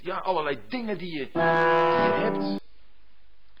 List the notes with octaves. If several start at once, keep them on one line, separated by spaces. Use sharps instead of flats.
E3 E4 F4 G#5
G3 D4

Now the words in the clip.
ja, allerlei dingen die je, die je hebt.